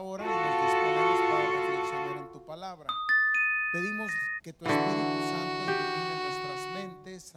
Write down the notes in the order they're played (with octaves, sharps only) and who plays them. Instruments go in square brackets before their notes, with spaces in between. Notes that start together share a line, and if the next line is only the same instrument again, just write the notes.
[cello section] F4 F#4 A4
[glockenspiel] D#6
A6
D#7
A#6
[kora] D3 E3 [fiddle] F#4
[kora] G4